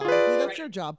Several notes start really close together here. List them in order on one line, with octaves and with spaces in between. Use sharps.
G#4 F4 B4 D5